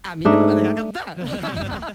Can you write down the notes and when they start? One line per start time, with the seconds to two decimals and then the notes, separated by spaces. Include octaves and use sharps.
0.25 G#2 A3 D4 D#4